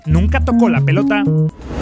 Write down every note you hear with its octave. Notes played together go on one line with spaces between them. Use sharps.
D#2
A#3
C#3
C#4
D#3